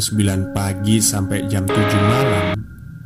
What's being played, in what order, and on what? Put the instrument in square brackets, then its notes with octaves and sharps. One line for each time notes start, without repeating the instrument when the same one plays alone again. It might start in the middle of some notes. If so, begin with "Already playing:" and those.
[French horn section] C#4
[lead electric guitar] E3 D#4 [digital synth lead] G#4